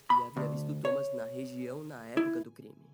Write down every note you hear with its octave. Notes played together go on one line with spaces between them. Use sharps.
B5
D2
C#5
E4